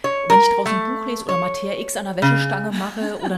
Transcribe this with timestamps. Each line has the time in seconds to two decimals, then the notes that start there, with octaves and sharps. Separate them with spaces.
0.04 C#5
0.30 A#4
0.66 A3
1.29 C#5
2.22 C#3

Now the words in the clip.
Und wenn ich draußen ein Buch lese oder mal TRX an der Wäschestange mache oder